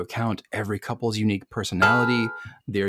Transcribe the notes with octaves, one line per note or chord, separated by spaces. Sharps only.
G#4 A4 B4 F6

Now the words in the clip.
account every couple's unique personality their